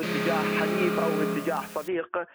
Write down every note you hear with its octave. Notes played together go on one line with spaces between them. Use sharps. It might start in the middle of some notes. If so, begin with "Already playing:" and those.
F3 G#3